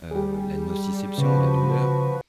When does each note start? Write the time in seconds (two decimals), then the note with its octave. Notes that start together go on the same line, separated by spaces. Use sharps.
0.11 G3 G4 G#4
1.18 C#3 F3 F#4 B4